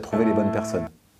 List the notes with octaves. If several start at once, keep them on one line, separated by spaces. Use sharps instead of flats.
A2 A3